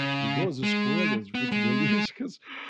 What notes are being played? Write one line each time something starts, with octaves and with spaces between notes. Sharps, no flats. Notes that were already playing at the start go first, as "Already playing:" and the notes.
Already playing: C#3
G#3
B3
G#3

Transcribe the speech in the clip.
de boas escolhas futebolísticas,